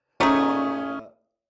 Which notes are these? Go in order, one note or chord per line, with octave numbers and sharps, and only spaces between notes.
A3 C#4 D#4 G#4